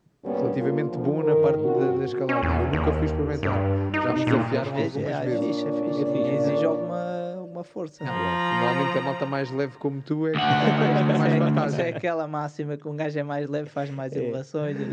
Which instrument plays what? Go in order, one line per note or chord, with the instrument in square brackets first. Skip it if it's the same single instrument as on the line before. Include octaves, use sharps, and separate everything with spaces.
[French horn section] D2 G2 G3 A#3 B3 C#4
A#3 F4
D2 F3
D#3 A#4
C4 C#4 F4 F#4
[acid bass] C#4
E2
D#2
G2
D#4
A#2
[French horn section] A#2 D4 C#5 D5
[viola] F3 A#5
[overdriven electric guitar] D2 F#5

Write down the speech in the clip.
relativamente bom na parte Uhum, da, da escalada. Eu nunca fui experimentar. Já Tens me desafiaram ir. algumas é, é vezes. fixe, é fixe. É fixe, exige alguma, alguma força. Ah, Yeah. Normalmente a malta mais leve como tu é que tem mais, tem mais é- vantagem. Isso é aquela máxima que um gajo é mais leve, faz mais elevações e não